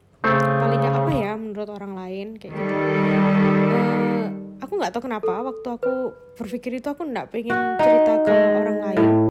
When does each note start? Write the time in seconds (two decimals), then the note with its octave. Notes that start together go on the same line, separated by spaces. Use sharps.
0.24 C#3 A3 C4 A4
2.50 D#3 G3 A4
5.23 A4
5.83 B4
7.50 F#4
7.79 D#4
8.27 G#3
8.97 A2